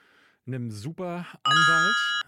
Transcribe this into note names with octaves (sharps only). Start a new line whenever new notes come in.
D#6
G#6
F6
G#6